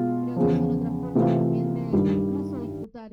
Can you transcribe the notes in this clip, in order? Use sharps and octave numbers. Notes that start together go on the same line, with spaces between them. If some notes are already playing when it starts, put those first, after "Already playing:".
Already playing: B2 G#3 F4
E2 C#3 F3
C3 E3 A3 C4 F4
G2 D#3 G3